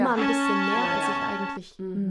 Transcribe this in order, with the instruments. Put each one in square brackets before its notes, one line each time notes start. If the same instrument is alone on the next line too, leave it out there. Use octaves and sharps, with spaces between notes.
[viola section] C#4 A5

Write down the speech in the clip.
immer ein bisschen mehr, oh, als ja. ich eigentlich mhm.